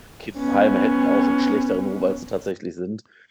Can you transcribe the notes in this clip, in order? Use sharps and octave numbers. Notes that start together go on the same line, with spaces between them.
B3 C#4